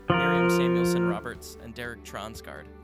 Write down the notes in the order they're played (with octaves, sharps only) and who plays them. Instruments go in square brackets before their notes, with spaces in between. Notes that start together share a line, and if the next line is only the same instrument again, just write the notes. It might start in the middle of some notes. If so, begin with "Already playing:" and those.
[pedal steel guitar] F3 F4 A#4